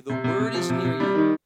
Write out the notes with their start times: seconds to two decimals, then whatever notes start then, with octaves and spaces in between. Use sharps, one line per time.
0.09 C3
0.24 C3
0.40 C3
0.54 F3
0.70 C3
0.85 C3
1.00 G3
1.15 D#3